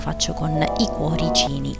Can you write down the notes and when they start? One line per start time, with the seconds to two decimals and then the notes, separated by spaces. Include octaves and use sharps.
0.21 B3
0.52 D#4 A#5
0.65 E3 F3
0.90 A#3
1.07 F3 D#4 F#4
1.19 D#3 G#3 A3 D#4